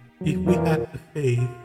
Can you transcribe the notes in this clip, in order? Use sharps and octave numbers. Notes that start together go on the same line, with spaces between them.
E2 F#3
F2 B2 E3 F4 A#4 D5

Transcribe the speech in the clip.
if we had the faith,